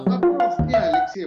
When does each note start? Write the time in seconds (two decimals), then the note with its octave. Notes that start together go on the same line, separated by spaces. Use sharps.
0.07 F#3
0.23 F4
0.40 F5
0.59 D#2
0.74 E5
0.94 F#5